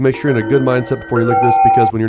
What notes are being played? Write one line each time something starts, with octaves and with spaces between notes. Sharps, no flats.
F4
C#5
E4
C#5
F5
C#5
C#5
B4
G5
A5
G5
F4